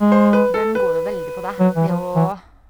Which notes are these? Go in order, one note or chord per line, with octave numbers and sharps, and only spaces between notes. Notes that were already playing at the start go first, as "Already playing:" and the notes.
Already playing: G#3
C5
B4
A4
B4
F#3
E3
F3
E3